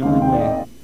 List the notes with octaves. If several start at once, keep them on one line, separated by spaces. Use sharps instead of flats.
D#2 D#3 G#3 C4 D#4 F5
G5
D5
D#5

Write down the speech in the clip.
only way